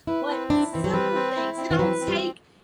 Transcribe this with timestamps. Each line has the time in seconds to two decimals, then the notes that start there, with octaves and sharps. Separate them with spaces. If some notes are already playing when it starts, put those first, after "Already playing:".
0.07 E4 B4
0.29 C4
0.50 D4 E4
0.72 E3 C4
0.84 F#3
0.93 G3 B4
1.15 C4
1.36 E4
1.57 C4
1.71 E3
1.79 F#3 B4
2.01 C4
2.08 G3